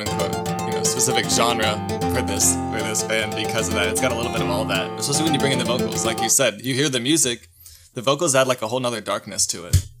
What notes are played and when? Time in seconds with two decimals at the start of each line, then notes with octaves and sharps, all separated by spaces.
0.06 A2 C5
0.11 F3
0.19 D5
0.33 F5
0.46 A2 D5
0.49 F3
0.59 C5
0.72 A4
0.84 A2 F3 C5
0.97 A4
1.11 G4
1.23 F2 F3 F4
1.31 C4
1.36 A3
1.50 G3
1.62 G2 G3
1.66 F3
1.89 A3
2.01 F2 F3 C4
2.15 D4
2.28 D4
2.37 G4
2.41 F2 C3 F3 F4
2.79 A2 F3 D4
2.99 A3
3.19 A2 F3
3.32 A3
3.44 G3
3.58 F2 A3
3.61 F3
3.71 A3
3.84 A3
3.97 F2 C3 F3 C4
4.10 D4
4.23 F4
4.36 F2 D3 F3
4.75 A2 F3
5.13 A2 F3 D4
5.27 C4
5.40 A3
5.53 A2 F3 D4
5.65 D4
5.79 A3
5.92 A2 F3
6.05 F4
6.18 G4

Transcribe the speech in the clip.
unquote, you know, specific genre for this for this band because of that. It's got a little bit of all that, especially when you bring in the vocals. Like you said, you hear the music, the vocals add like a whole nother darkness to it.